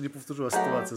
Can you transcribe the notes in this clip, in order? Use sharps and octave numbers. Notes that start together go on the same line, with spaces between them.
B2 F#3 G#3 A3 D#4 G4 F#5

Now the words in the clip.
nie powtórzyła sytuacja